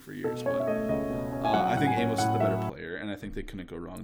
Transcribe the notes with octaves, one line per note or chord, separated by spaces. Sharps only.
B2 A4
C#4 C#5
E5
A3 D#5
C#2 D#5
B2
C#4
G#5
F#3 F#5
A2 F#5
G#5
C#4
A2 F#5
F#3 E5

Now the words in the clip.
for years. But uh, I think Amos is the better player, and I think they couldn't go wrong